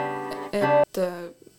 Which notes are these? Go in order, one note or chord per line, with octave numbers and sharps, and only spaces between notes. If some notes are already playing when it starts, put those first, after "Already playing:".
Already playing: C#3 G3 B3 D4
C#3 G3 B3 D4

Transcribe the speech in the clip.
et äh,